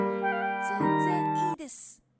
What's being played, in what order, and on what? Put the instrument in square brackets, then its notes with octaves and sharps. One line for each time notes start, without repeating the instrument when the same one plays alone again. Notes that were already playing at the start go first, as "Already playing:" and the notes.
Already playing: [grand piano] G3 A#3
[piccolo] G5
F5
G5
[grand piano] D#3 G3 [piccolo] A#5
[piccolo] A5